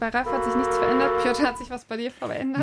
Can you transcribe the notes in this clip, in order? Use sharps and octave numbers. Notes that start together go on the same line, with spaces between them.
A#3 F#4 A4 A#4 B5